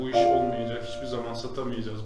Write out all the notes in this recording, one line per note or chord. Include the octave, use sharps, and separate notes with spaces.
F4 D5 F5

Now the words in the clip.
bu iş olmayacak, hiçbir zaman satamayacağız